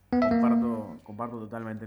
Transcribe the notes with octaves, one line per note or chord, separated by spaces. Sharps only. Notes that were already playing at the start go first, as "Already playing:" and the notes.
B3
E5
A#3